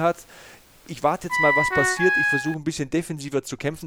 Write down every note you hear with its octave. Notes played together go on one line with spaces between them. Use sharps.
B5
F#4
G#5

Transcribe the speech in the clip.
hat. Ich warte jetzt mal, was passiert. Ich versuche ein bisschen defensiver zu kämpfen.